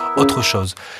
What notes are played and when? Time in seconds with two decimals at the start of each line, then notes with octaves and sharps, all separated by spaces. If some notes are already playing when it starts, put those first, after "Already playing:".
Already playing: B3 E4 A#4 E5
0.17 C#3